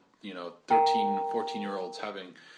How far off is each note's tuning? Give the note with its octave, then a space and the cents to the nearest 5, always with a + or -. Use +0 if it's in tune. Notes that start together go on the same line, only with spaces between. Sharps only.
A#4 +0 G5 +0 A#5 +0